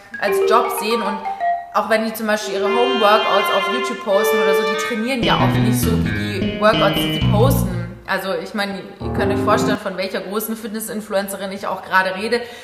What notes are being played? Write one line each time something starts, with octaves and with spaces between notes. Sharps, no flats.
G#6
G4
A#4
D6
G#5
A#5
D6
A5
G5
F5
G4
F4
A4 D5
D#4
E3
B2
B2
E2
G#2
G#3
D#3
D#3
B1
A#1
D#1 F4
F2 G#2 G3
D#3 F3 G3 A3 C4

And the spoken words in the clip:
als Job sehen und auch wenn die zum Beispiel ihre Home-Workouts auf YouTube posten oder so, die trainieren ja oft nicht so wie die Workouts, die sie posten. Also ich meine, ihr könnt euch vorstellen, von welcher großen Fitness-Influencerin ich auch gerade rede,